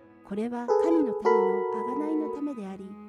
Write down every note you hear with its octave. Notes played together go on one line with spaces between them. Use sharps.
G#4 A4 B4
F#4 A4 A#4 B5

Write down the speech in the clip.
これは神の民の贖いのためであり、